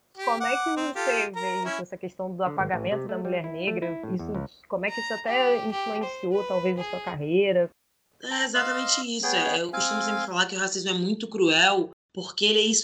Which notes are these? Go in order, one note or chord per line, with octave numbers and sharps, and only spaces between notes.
G4
F#5 D6
C4
F4 G4 A4
A#4 A#5
C#4 E4
D3
G#1
A1
C3
A3
G3
E4
A3
E4
A2
E2
C#2
A#5
G4
G4
C5
B4
G#4
G5 A5 A#5
D#5 F5 C6 E6
B3 G#4 C#5 G5
C4 F5 G#5